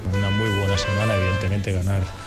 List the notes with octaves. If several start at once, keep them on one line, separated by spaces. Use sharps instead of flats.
B4
B4
D5
C5
D5
C5